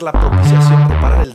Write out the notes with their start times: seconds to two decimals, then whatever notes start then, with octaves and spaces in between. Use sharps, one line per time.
0.14 G1
0.32 F#2
0.45 D3
0.89 D#2
1.04 B1